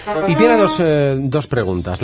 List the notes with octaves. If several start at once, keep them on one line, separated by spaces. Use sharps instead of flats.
G#3
D#3
G3
D4
D#4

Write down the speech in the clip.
y tiene dos, eh, dos preguntas.